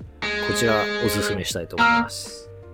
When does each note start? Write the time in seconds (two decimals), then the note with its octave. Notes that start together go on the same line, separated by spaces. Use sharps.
0.23 G#3
1.79 A#3 A#5 E6 F6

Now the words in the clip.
こちらおすすめしたいと思います。